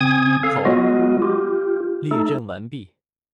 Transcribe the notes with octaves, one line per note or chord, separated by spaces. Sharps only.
C#3 C4 G#5 D#6 G#6
A4 F5
F#3 G#3 B3 F4 F#4 D#5
F4 G4
A3 D#4 A4